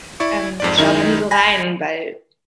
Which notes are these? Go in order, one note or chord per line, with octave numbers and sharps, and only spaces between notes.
E4 D5 C#6
F2 G#2 D5
F#2 D#3 D#4 E4
G#5 B5 A#6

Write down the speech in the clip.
Ähm, ich schaue da nie so rein, weil